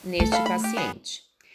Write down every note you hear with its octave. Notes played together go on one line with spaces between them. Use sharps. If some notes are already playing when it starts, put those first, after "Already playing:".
A3 A4
A4 F5 B5
B5
G4
B3 G#4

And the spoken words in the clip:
neste paciente.